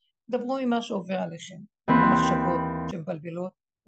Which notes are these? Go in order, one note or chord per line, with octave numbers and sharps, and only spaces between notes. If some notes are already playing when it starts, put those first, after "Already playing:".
D#2 E3 C4 B4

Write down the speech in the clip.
דברו עם מה שעובר עליכם. המחשבות שמבלבלות,